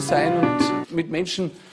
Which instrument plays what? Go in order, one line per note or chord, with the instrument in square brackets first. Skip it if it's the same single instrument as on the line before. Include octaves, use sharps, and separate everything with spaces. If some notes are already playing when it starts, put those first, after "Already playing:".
Already playing: [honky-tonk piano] C#3 E3 G3
[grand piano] F4
[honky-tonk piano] E3 G3
[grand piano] F4
[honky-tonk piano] B2 [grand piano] D4
[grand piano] D4
[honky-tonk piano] F#3